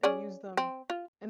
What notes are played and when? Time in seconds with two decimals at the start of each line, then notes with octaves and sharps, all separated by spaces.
0.03 C#4 G#4 D5
0.57 C4
0.90 F4